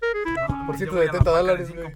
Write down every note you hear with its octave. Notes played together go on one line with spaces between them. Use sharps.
A#4
G#4
E4
E5
C#4